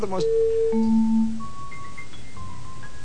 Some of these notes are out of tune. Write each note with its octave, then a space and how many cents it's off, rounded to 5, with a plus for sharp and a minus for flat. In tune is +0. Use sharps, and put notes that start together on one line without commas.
A4 +40
A3 +25
C#6 +10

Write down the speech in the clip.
the most